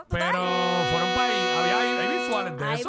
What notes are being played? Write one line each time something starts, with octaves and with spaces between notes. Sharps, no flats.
B3 F#4